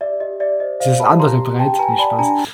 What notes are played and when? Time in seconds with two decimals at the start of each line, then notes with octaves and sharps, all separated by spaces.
0.01 G4 D5 E5
0.20 G4 D#5
0.40 G4 D5 E5
0.60 C5 D#5
0.80 C5 D#5 F5
1.00 G4 A5 B5
1.20 G4 A#5 C6
1.39 G4
1.59 G4 G5 A5
1.79 B4 G#5 A#5
1.99 D5 A5 B5
2.19 D4 G#5 A#5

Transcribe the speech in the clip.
dieses andere breit, nee, Spaß.